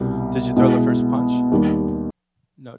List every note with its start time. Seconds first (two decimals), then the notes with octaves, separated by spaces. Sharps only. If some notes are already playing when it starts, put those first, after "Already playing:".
Already playing: C2 B2 G3
0.57 B2 G#3 B3 E4
1.51 D#2 D#3 G3